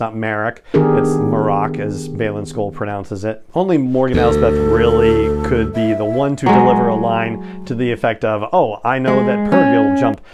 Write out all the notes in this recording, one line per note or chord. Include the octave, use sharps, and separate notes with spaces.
D#3 B3 D4 G4 G#4 A#4
D2 A4
E5
F#3 G#3
G#3
C#4